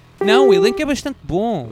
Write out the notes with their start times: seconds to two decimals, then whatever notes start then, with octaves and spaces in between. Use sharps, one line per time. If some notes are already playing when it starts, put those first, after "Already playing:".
0.21 G4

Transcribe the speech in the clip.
Não, o elenco é bastante bom.